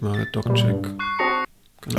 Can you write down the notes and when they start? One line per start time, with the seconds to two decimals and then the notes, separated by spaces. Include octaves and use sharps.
0.14 A6
0.46 A#2 G3
0.69 G2
0.99 C#6 F#6 C7
1.19 C4 F#4 A5 D#6 A#6 C#7